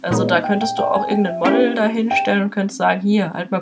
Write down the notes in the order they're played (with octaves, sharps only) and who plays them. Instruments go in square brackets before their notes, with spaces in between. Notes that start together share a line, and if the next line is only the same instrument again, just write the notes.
[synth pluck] A#2 G#3 B3 D#4 [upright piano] C#5
[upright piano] D#5
G5
G5
G5
G#5
G5
E5
[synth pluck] A#3 C#4 E4 G4
[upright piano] G5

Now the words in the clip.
Also da könntest du auch irgendein Model da hinstellen und könntest sagen, hier, halt mal